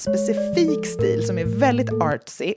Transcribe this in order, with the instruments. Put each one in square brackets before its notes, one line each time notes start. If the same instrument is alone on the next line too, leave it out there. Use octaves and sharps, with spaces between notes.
[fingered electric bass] G#3 [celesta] C#5
[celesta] D5
[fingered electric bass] F3
[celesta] A4
[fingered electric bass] A2 [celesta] A#4
[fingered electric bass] A2
[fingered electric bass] A#3 [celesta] A4